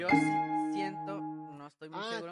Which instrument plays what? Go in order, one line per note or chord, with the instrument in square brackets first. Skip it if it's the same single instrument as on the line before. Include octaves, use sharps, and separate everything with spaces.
[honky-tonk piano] D#3 G#5 C7